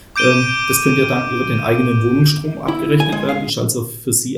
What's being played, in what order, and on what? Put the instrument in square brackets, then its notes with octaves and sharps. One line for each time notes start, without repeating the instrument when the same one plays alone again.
[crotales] D6 G6 D7 D#7 G7
[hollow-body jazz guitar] E4
G#5
G#3
F5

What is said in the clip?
Ähm, das könnte ja dann über den eigenen Wohnungsstrom abgerechnet werden, ist also für Sie